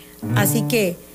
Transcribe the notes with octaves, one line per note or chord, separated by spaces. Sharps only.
G#2
B2
D3